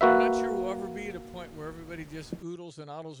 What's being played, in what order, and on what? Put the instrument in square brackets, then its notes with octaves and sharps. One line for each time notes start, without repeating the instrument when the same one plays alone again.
[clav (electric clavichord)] A#3 F#4 B4 E5